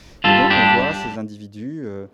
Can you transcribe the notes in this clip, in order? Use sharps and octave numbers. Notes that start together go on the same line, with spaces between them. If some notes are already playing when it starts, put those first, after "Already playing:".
G2 G3 F4 A4
D4 G4